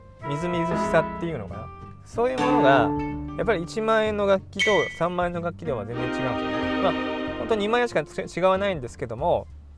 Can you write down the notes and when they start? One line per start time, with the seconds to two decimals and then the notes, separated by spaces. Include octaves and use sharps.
0.23 E4 E5 B5
0.71 F2 G#3
2.38 D3 A4 C#5 A5
4.59 B6 C#7 G7
5.92 C4 D#4 G4 A#4 D#5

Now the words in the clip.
うみずみずしさっていうのかな？そういうものが やっぱり1万円の楽器と3万円の楽器では全然違うんですよね。まあ 本当に2万円しか違わないんですけども